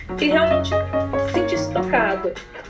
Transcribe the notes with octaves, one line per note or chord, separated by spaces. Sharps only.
F#3
F#3
E5
C#4 D#5
G#4 D#5
C#4 D#5
C#4 C#5
A#3 C#5
D#3
F#3
E4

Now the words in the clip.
que ele realmente se sentisse tocado.